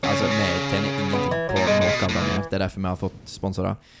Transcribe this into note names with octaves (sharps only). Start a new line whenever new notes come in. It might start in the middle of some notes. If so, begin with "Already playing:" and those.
C#3 C#4
B2
C#3
B3
E3
F#3
A2
B2 G#3
A2
C#3
B2
A2
G#2 E3